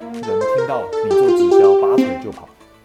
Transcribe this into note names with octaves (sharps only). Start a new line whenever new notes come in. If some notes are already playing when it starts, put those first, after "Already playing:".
Already playing: A#3
A4
C5
A#4
A4
G4
F4
F4
G4
G4
C4